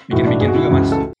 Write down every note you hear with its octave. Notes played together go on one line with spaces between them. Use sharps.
B1 A2 E3 F#4
D4
B1 B2 G#4
F#4
E4
F#4
C#2 C#3 E3
A4